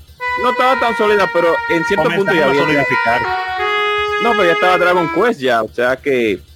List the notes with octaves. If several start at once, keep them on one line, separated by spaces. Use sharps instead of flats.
B4
B4
B4
A#4
A#4
B4
A#4
F#4
G#4
E4